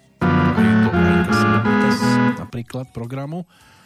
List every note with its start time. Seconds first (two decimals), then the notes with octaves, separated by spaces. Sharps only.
0.21 F#2 D3 F3 B3
0.57 A2 F#3 A3
0.93 F2 F3 G#3
1.28 A2 G#3 D4 F4
1.65 G#2 G#3 B3
2.00 B2 G#3 B3